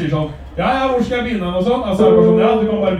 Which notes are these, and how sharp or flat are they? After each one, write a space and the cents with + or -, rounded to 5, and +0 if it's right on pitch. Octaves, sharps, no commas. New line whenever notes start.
A3 +10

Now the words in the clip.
sier sånn Ja, ja, hvor skal jeg begynne? Og sånn. Og så er det bare sånn Ja, du kan bare